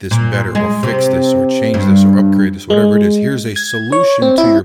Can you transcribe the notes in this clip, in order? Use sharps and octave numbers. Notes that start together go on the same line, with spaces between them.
A#2
G#3
C3
G2
G#3
G#6
C#5
C4
E4